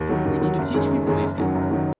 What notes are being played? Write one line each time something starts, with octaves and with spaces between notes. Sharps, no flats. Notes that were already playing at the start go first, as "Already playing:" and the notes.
Already playing: D#2
D#3 F#3
D#2
D#3 F#3
F#1
F#2 D#3 G#3 C#4
F#1
F#2 D#3 G#3 C#4
F#1
F#2 D#3 F#3
F#1
D#3 F#3